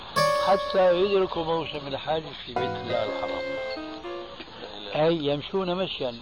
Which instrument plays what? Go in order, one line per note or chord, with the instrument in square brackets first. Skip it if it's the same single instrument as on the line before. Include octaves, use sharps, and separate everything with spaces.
[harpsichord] C#5 D5
[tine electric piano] G#2 E3 G#3 [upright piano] F#4 B4 F5
[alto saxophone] C5 [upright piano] D#5
[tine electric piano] C#4 F4 C#5
A4 E5 G5
[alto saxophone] D#4
[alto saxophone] F4 [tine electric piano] B4 C#5 D6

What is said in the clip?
حتى يدركوا موسم الحج في بيت الله الحرام. أي يمشون مشيا.